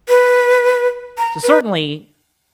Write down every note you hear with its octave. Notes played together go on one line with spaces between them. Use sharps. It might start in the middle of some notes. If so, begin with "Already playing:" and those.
B4
A#5
B4